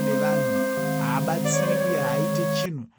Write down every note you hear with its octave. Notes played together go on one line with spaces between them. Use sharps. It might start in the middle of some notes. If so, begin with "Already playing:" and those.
Already playing: G#3 C4 C5
C4
C4
C4
D#3
G#3
D#3
D#3 D5
C#5
C5
D#3 C#5
D#3
G#3
D#3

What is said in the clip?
nevanhu haabatsiri uye haaite chinhu